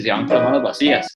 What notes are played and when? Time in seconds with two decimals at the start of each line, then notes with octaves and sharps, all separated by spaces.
0.15 C#4
0.30 G4 B4 D#5
0.87 F#5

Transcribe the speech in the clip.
se van con las manos vacías.